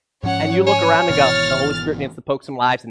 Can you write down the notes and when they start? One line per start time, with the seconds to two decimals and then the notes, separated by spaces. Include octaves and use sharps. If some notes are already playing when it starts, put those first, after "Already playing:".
0.23 G#2 F3 C#4 C#5 F#5
0.67 C#5 G#5
1.10 G#1 B2 E3 F6 A6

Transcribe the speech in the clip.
And you look around and go, the Holy Spirit needs to poke some lives in